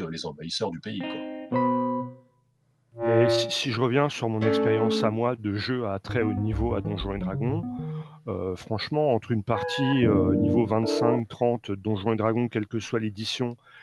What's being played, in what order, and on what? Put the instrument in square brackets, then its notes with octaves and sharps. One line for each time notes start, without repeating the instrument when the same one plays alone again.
[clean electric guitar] C4 D#4
[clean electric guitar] B2 [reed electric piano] B3 C5 B5
[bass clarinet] A#2
[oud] A3 C#4 D4 [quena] A4
[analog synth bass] G#2
B3
G#2
C2
G2
E3
A1
F#3
C#3
A2
B3
D#3
[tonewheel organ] B4 G#5
F#2 B2 D3 E3 A#3 D4
D4 E4 A4 A#4